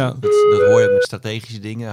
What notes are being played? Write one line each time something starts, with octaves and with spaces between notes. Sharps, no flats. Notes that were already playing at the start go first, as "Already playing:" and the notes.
G#4
B4